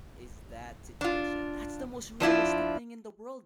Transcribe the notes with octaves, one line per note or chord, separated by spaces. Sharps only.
D4 F4
F3 D4 E4 F4